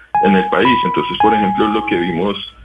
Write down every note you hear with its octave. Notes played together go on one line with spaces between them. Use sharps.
G#5
B5
G#5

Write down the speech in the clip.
en el país. Entonces, por ejemplo, lo que vimos